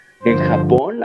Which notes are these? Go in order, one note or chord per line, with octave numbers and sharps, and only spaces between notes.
G2 D3 F3 C5